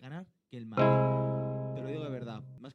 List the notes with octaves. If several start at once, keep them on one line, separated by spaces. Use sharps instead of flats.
C2 C3 G#3 E4